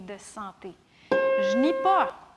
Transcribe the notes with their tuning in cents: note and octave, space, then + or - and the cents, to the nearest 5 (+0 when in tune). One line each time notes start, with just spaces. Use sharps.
C5 +35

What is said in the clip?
de santé. Je nie pas